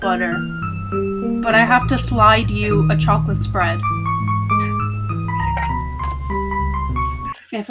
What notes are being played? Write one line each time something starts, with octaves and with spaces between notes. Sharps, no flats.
A#3 G6
E3 F6
G2 E6
G3 E6
A#3
E3
A#1 D#6
G#2
A#1
D#3 D#6
A#1
G#2
G#2 D#6
D6
E3
C#6
G#2
C#6
G#3 D6
G#2 E6
E3 D#6
B5
C#2 A#5
A#5
B2 B5
C#2 C6
G3 B5
B5
C#2
C6
B2
C#6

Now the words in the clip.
butter, but I have to slide you a chocolate spread. Yeah. If